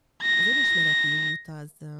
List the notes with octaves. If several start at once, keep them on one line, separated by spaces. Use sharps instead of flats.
A#6